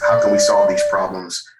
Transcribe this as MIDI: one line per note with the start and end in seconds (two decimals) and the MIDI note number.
0.02 0.97 74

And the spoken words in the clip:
How can we solve these problems?